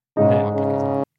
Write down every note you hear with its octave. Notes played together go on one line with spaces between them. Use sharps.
G#2 C#3 G#3 D#4
C#3